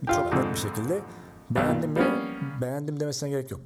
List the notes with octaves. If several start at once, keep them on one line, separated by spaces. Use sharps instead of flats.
F4 G4
F2 G#2 D3
B1 G2
A#2
G3 A#3 B3 C#4